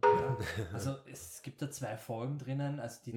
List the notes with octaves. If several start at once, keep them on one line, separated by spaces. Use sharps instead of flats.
G#4 B4 A#5